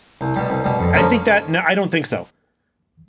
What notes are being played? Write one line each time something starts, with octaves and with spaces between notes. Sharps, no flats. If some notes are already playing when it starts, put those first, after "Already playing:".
C2
B2 G3
C2
B2 G3
F2
D3 F3 A#3 C#4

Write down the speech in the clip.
I think that no, I don't think so.